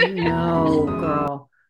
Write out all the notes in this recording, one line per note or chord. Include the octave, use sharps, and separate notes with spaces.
E2 B2 A#3 A#5
F#2 C#3 G#3 B3 B5
F#1 F#2 E3 G#3 D#6
E6